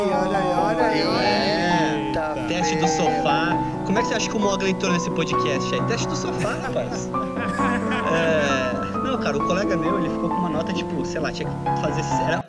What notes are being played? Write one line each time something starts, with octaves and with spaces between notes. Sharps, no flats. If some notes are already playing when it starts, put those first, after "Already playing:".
Already playing: G#3 A#5
D#3 G#5
D#3 G5
B3 G#5
B3 A5
G#2
G#3 G#5
G#2
D#3 A5
D#3
G#2
G#2
D#3 G#5
D#3 G5
B3 G5
D#3 G#5
C2 A5
F#3
B3 B5
F#3
B3 B5
F#3
B3 C6
F#3
B2 C#6
F#3
C2
F#3
B2
B2
B3
F#3
C4 D6
G2
G2 C#6
A3
C4 C6
G2
G2 E6
G2
A3 D#6
A3
E3 C#6
E3
C4 C6
A3
E3 A5
G2
F3
F3
F3
C#2
C#2 G#5
C#2
C3 A5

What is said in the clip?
olha aí, olha aí, olha aí. É, Eita teste do ferro. sofá. Como é que você acha que o Mogli entrou nesse podcast aí? Teste do sofá, rapaz. É, Não, cara, o colega meu, ele ficou com uma nota, tipo, sei lá, tinha que fazer... Era...